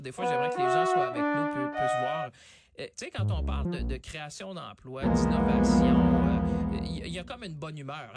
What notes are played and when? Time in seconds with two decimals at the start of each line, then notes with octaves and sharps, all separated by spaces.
0.19 B3
0.58 F#4 E5
1.15 D4
1.74 D#5 F#5
3.18 G#2
3.34 C#2
3.65 F3
3.79 A#1
5.02 B1 E2 F3 G#3 A#3 B3